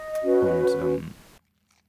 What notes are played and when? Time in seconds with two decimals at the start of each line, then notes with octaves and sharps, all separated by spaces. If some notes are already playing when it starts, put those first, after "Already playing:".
Already playing: D#5
0.22 C#4 F#4 B4